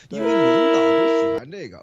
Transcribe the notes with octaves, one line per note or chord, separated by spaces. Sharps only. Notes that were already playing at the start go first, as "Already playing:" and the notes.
E4 A#4